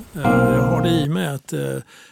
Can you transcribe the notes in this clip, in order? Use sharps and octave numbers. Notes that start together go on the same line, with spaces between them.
B1 A#3 C4 F5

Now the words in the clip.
Eh, jag har det i mig att eh,